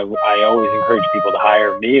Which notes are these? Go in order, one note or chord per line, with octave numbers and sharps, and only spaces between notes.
D#5
C#5
D#5
C#5